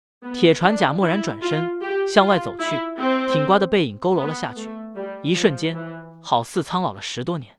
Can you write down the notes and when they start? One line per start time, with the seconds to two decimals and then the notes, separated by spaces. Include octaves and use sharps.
0.23 B3
0.62 D4
1.02 E4
1.41 F4
1.81 G4
2.20 F4
2.59 E4
2.99 C4
4.17 B3
4.56 A3
4.95 G3
5.35 F3
5.74 E3